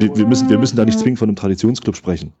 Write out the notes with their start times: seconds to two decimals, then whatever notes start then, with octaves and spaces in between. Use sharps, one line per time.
0.20 C4
0.81 A3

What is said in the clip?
Wir, wir, müssen, wir müssen da nicht zwingend von einem Traditionsclub sprechen.